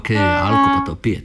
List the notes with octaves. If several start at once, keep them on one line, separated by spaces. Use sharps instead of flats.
D4
C#4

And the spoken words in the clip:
kaj, alko pa to pije,